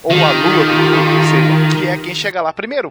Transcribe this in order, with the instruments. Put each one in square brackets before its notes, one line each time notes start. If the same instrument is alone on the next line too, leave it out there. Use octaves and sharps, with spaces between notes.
[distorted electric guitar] D#3 [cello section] F4 G4 A4